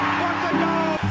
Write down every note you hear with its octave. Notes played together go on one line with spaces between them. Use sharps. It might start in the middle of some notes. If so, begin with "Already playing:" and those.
Already playing: A1 G2 E3
G2 E3 G3